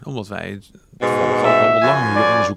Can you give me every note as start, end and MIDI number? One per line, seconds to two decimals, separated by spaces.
1.01 1.72 44
1.01 1.72 47
1.45 1.96 76
1.82 2.45 42
1.82 2.45 53
1.82 2.45 80
2.16 2.47 74